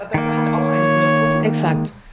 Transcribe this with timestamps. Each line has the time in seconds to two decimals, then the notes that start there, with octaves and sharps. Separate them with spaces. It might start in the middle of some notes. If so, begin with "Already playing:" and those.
0.14 D#3 A#3
0.58 C#5